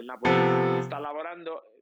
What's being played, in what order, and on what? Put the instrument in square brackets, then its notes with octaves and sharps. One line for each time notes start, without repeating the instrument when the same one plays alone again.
[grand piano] C3 F3 B3 A4